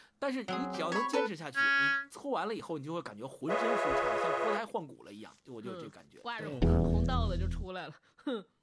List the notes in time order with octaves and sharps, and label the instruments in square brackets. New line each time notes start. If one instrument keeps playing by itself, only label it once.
[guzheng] F#3 C4 G#4
G4
[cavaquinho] C#5 B5
A4 B4
[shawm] C#4
[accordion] F4 G#4 B4 C#5 D#5 E5
[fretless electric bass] D#1 E2